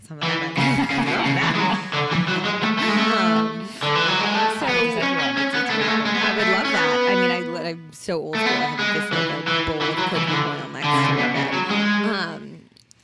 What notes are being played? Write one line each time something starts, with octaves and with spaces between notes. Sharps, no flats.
E3
C#3
C#3
B2
C#3
E3
G#3
F#3
D3
E3
F#3
G#3
A3
A3
G#3
A3
D3
E3
F#3
G#3
A3
B3
C#4
C#4
C#4
B3
A3
G#3
A3
G#3
B3
A3
A3
C#4
B3
A3
B3
G#3
E3
E3
E3
F#3
E3
E3
D3
D3
C#3
D3
B2
C#3
F#3
G#3